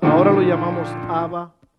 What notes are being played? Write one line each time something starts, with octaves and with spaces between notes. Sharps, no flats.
A#2 D3 D#3 F3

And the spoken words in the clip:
Ahora lo llamamos Abba